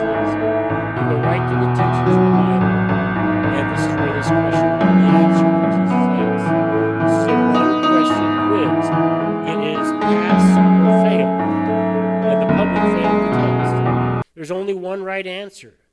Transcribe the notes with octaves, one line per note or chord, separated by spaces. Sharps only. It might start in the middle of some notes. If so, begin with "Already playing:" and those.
Already playing: A1 E3 A3
G#2
A3
A1
B2
E2
B2
E2
F#3
F#3
A1
A1
G#2
A1
D#3
A1
E3
E3
F#2
E3
E3
F#2
B3
A2
E3
A2
E3
B3
D#4
D#4
G#2
G#2
E3
E3
G#3
G#3
D#4
G#3
F#2
F#2
A3
A3
G#2
A3
A3
A3
F#1
G#3
G#3
B2
B2
E2